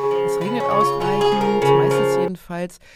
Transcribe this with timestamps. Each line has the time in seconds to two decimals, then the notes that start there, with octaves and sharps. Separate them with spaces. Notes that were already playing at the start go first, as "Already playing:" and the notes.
Already playing: C#3
0.11 F3
0.41 C#3 B3
0.60 C#4
0.71 C#3
0.81 F4
1.00 C#3 F4
1.21 G#4
1.32 F3
1.41 A#4
1.62 C#3
1.91 F3